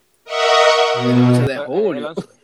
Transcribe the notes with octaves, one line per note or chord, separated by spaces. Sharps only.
A#4 D#5 E5 F#5 C#6 D#6
B2